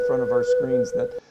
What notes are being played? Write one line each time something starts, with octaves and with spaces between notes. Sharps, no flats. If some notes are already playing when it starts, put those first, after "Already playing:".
Already playing: B4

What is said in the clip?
front of our screens that